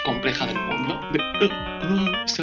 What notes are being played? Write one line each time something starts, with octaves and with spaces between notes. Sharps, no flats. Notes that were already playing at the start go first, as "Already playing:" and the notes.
Already playing: D5
G3
D4
F#3
A3 C5
D3 A#4
C4
F#3
C4 D#5
F#3 D#5
D4 D#5
F#3
D#4
F#3
D#5
A#3 D5